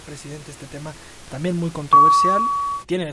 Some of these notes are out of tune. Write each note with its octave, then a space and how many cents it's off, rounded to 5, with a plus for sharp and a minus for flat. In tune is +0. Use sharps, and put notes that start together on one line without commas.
C#6 +35